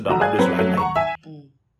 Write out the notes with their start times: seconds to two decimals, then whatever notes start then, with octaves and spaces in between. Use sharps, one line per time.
0.08 F1 F#4 A#5
0.21 G#4 D5 F5 G#5 F#6 G#6
0.39 F#3 C4 B4 A#5
0.59 F#3 A3
0.77 F#5 A#5 C#6
0.96 E5 G#5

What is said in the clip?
dan omnibus lain-lainnya. Hmm.